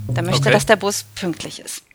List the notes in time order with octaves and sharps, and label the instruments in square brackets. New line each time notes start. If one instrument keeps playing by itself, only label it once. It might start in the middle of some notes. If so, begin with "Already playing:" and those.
Already playing: [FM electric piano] G#2
[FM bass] B2
C#3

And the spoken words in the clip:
Der möchte, okay. dass der Bus pünktlich ist.